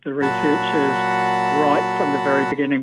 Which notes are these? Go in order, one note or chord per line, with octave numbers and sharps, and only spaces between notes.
A#2 F#3 F#4 F#5 A5 B5